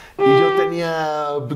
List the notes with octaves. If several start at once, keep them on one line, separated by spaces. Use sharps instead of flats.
G4